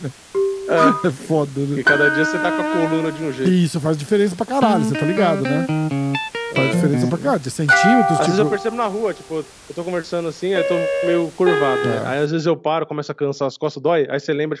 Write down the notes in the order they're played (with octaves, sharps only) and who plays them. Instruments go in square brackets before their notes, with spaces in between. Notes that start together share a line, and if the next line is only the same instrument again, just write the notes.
[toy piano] G4
B5 D#6
[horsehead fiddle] D#4 [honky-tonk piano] F#6 G6
[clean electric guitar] A3
D#4
G3
C4
D#3
C#3
A5
A#4
E4
F3
B2
[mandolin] G4 F5 G5 F#6
[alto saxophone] C#5
G#4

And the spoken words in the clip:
né? É. é foda, né? Porque cada dia você tá com a coluna de um jeito. E isso faz diferença pra caralho, você tá ligado, né? Faz é, diferença pra cá, de centímetros. Às tipo... vezes eu percebo na rua, tipo, eu tô conversando assim, aí eu tô meio curvado, né? Aí às vezes eu paro, começa a cansar, as costas dói, aí você lembra de